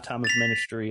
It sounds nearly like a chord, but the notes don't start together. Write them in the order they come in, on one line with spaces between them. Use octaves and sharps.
A6 F7 B6